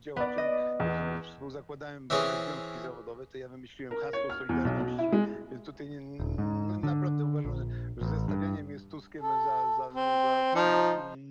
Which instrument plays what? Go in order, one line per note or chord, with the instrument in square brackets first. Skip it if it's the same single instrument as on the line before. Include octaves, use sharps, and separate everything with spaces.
[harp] B3 [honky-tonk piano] D5 B5
[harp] D#5
[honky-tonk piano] E2
[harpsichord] E3 C4 C#4 G#4
[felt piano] A#4
C#5
F6
E2
B1
B2
E4
G#3
[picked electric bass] D#1
G#2
D3
A#1
A1
G2
[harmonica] A4
C4
F3 D#4